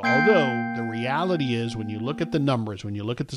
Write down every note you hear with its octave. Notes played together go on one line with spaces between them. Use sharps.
A#3 G5 G6 C7 D7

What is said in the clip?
Although the reality is, when you look at the numbers, when you look at the